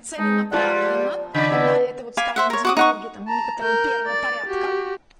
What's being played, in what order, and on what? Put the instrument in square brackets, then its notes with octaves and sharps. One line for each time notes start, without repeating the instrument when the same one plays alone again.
[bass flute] G#3 [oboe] D#4 [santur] A5
[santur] F3 A#4 G5 [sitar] G3 G#3 F4 [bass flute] D5 [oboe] F#5
[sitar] C#3 D5 [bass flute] D#5 [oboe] B5
[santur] B3 B4 B5 [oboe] E4
[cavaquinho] F5 G#5 B5 D6
C5 E5 F#5
A#4 C#5
F#4 D6 D#6
D#4 F#5 C#6
[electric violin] A5 A#5
A#4 G6
D5 A6
F#4 G4